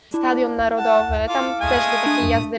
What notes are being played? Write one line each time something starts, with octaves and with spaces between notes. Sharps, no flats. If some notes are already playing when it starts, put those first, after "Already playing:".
D4 E4
F#5 A5
F4 A4 F5 D6
G#3 A3 G#5 D#6
D4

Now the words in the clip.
Stadion Narodowy, tam też do takiej Mhm. jazdy